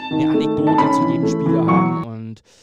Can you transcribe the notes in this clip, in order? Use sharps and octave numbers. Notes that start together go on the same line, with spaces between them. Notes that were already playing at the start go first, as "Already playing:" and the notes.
Already playing: A5
D#3
A3
D#3
A5
C#4 B5
E3
A3
E3
F#3 C#6